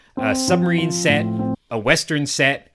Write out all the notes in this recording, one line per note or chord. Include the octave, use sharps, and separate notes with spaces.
C4
F3
F4
A2
C4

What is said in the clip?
a submarine set, a Western set.